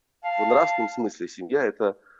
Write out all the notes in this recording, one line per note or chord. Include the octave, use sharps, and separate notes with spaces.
F5 A5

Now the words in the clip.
в нравственном смысле семья это